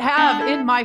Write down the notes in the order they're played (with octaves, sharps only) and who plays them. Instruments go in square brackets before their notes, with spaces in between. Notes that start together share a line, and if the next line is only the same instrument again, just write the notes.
[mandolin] B3 [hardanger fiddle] D4
[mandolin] E4 A4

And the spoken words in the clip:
have in my